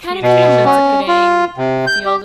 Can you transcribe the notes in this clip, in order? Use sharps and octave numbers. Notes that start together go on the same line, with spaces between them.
B2
C#4
F4
C3
G6
G4